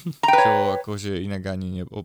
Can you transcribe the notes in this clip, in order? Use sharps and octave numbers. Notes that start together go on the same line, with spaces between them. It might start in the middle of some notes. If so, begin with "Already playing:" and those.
B4 C#5 G5 A#5